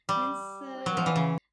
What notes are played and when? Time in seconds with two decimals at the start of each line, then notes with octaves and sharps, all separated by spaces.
0.09 G3
0.86 F#3
0.97 F3
1.06 E3
1.16 C#3